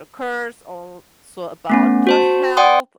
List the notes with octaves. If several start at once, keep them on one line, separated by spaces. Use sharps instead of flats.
A3 B3 C#4
F#4 C5 A5
D5 F#5 G5 C6 D#6